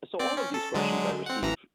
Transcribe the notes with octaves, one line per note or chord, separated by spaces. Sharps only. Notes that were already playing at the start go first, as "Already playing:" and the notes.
C4 D5
C#4
A4
D3 F#3 G#3
C4 F#5
A1 E3 A#5